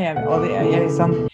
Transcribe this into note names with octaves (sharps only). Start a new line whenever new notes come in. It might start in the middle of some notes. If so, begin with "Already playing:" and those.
B2 A3 F#5
D6
C#3 E3 A3
B2 A3